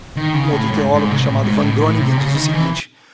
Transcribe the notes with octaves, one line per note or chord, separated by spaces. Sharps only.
D#3
C#3
A2
G#2
G#2
C#3
C3
A2
G#2
A2
A2
C3
C#3
D#3
E3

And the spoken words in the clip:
Um outro teólogo chamado Van Groningen diz o seguinte: